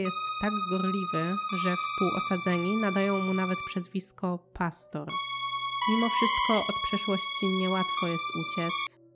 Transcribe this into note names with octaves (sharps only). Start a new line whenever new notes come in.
D#6
D6
C#6
B5
C6
C#6
D6
C#6